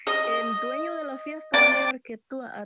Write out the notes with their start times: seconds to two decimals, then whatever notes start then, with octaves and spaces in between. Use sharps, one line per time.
0.07 D#5
1.54 D5